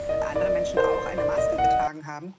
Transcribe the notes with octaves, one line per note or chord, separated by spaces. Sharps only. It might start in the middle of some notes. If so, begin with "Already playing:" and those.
Already playing: D5
D#5
D5
C5
D5
D#5
F#5